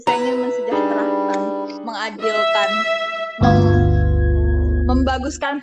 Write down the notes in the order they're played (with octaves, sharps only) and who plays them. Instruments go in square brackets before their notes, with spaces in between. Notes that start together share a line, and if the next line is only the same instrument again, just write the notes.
[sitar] E4 B4 [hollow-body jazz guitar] A#5
[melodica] G3 [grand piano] D4 D#4 G#4
[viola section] E5
[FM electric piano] G1 D2 B3 F4 G#6